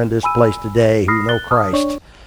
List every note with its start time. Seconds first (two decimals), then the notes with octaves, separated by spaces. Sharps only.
0.23 G#5 B5 E6 D#7
1.08 B5 D#6 F6 A#6 C7
1.29 F#6 A6 G7
1.51 A5 D#6 F6
1.73 D4 C#5 D5 C#6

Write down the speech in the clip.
in this place today who know Christ,